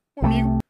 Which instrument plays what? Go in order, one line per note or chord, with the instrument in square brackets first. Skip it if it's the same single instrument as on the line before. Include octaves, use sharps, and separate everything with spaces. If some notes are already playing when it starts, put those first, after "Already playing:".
[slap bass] C2 C3 F3 A3